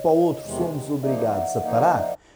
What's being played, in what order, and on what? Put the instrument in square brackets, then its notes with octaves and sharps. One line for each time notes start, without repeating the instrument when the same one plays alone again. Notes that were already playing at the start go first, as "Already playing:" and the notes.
Already playing: [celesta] C#5 D#5
[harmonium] E2 C3 D#3 G#3
[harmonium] F3 A#3 D#4 [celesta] D5 E5
[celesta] E5 F#5
[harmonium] F3 A#3 D#4 [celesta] D#5 F5
[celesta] D5 E5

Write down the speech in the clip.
para o outro somos obrigados a parar